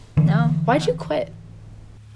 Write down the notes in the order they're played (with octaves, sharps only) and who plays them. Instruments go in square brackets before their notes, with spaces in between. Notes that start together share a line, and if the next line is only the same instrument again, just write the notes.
[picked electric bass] D3 E3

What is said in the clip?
no. Why'd you quit?